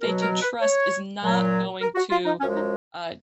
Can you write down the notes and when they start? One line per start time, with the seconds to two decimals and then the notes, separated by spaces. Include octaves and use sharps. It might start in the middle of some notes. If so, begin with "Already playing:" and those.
0.02 B2 F#3 A#4
0.22 A#4
0.42 B4
0.61 C#5
1.21 A#2 F#3
1.81 A#4
1.95 F#4
2.10 F4
2.25 D#4
2.40 F#2 F3 G#3 C#4
2.55 D#4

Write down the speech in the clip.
they can trust is not going to uh,